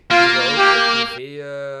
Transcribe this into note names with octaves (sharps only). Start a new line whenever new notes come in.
A#3 F4
G4